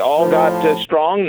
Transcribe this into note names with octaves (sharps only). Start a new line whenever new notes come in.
A2 F3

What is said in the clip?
all got uh, strong.